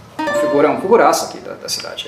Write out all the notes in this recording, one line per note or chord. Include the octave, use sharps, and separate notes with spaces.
D#4
D5
F4